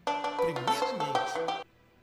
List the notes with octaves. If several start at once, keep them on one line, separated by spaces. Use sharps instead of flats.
D4
D4
B4
F4
A4
C5
A4
G4
E3
G4